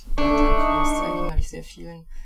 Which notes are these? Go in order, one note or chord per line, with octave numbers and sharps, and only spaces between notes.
A3 D4 C#6
D#4
F3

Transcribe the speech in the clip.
mit Anführungszeichen habe ich sehr vielen